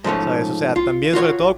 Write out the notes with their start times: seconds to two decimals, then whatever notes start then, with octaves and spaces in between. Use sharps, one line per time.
0.04 G#2 F3 A3 C#4
0.76 F4
1.13 F4 F#4 C5 C#5